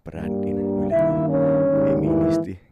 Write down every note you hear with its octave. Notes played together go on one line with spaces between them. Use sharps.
G2 G3 A#3
G2 D#3 A#3 E4 E5
C#4 C#5
G#2 D#3 G3 A#3
E3 E4